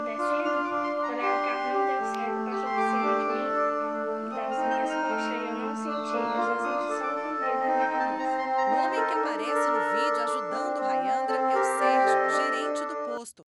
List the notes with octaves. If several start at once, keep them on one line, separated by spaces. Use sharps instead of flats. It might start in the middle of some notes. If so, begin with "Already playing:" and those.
Already playing: D4
F4
D4 F6
D6
D4
C6
D4
A#5
G4 C6
G4
G4
A3
A3
G4
C6
A3 D6
D4
A4
D4
A3
A3
C4 D#6
F6
D#4
G6
D#4
F6
A3
A3
A3
D4
A#3
F4
D4 D#6
A4
D6
A4
C4 D#5
D#5
D#4
G5
C4
A5
C4 A#5
C6
C4
A#5
D#4
C5
C5
A4 A#4
A4
D4
A4
A4
A#4
A4
D4
D4
C4
C4
C4
C4 A4
G4 A#4
C4 D5
A4 D#5
D4
D4
D4